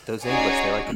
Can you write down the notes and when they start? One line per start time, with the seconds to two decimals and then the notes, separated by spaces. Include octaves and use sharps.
0.24 C#4 D#4 F#4 G#4 C#5 D5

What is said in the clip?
those English, they like to